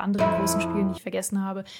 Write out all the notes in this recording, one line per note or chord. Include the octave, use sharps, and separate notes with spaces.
F2 E4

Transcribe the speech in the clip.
anderen großen Spielen, die ich vergessen habe.